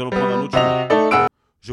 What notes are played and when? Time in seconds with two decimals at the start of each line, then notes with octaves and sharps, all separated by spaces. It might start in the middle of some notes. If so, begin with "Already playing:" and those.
0.12 G3 B3
0.53 C3 F#4 D#5 F7
0.90 A3 D#4 A4 D5
1.11 E1 G#4 F#5 E6 D7